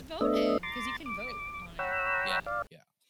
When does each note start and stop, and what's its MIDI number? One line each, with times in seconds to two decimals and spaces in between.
0.21 0.57 57
0.21 0.57 59
0.21 0.57 62
0.21 0.57 75
0.21 0.57 76
0.63 0.97 82
0.63 0.97 84
0.63 0.97 86
0.63 0.97 93
1.06 1.66 86
1.79 2.40 73
1.79 2.40 78
1.79 2.40 79
1.79 2.40 82
1.79 2.40 83
1.79 2.40 88
2.46 2.62 74
2.46 2.62 77